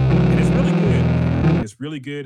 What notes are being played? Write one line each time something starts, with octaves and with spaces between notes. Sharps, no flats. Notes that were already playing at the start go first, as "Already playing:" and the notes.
Already playing: C2 C3
E3 F#3
E2 B2
D#3 F3